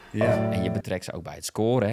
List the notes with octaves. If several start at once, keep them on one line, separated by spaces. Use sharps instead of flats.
A2 F#3 D5